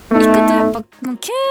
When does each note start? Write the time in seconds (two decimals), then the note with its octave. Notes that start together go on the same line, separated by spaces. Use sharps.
0.12 A3 B3 D#4